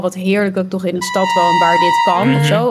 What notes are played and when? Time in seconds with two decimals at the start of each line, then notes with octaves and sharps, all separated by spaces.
1.02 B5
1.23 A#5
2.15 A#3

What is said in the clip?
wat heerlijk dat ik toch in een stad woon waar dit kan of zo.